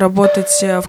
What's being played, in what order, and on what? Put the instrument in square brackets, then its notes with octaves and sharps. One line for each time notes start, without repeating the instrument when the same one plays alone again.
[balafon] D5